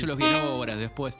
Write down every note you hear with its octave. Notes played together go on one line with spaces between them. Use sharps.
D#4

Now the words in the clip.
Yo los vi en obras después.